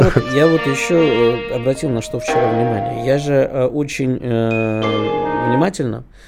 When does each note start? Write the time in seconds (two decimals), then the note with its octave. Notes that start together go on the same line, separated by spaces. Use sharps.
0.15 D5
0.58 A#3
0.98 A#3
1.76 D#5
2.28 C3 D#3 F5
4.51 D#7
4.82 D4 G#4 A#4 C5 D6 C7
5.23 D#4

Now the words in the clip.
вот, я вот еще э, обратил на что вчера внимание. Я же э, очень э, внимательно